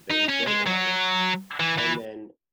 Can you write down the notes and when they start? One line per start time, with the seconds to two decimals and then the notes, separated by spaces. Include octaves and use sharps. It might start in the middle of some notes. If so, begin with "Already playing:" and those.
0.11 D#4
0.29 C#4
0.48 G#3
0.67 F#3
1.60 E3
1.78 E3